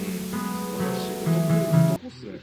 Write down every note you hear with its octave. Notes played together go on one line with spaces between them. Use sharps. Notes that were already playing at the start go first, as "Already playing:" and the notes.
Already playing: F#3 A3
G#3 B3
F#3 A3
E3 G#3
E3 G#3
C#3 E3